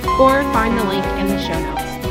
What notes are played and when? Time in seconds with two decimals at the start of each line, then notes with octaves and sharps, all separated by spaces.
0.08 C6
0.44 C#4
0.71 G3
0.93 C#4
1.45 A#5
1.77 G5